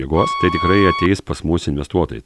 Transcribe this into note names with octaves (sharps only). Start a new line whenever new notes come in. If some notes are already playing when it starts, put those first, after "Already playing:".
C#6
C#6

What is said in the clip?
jėgos, tai tikrai ateis pas mūsų investuotojai.